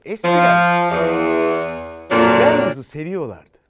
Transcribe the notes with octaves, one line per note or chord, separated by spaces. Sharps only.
F3
E2
F2 A#2 F#3 D4